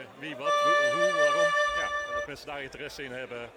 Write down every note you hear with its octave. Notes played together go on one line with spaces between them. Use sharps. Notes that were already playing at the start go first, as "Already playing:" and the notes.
D5 D6